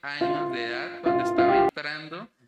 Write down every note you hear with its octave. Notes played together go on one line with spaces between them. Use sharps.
F4
F4
F4
G4